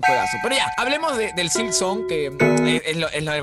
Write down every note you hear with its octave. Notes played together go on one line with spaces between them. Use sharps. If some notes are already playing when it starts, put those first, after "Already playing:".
F#5 A5 G6 B6 C#7 D#7
F#4
D#3 B3 F#4 A#4 F#6 C#7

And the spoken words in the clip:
juegazo. Pero ya, hablemos de- del Silk Song, que mm, es, es lo, es lo del